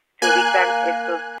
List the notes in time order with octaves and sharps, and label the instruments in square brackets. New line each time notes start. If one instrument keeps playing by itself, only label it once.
[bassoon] A#3 [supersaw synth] G#5 F#6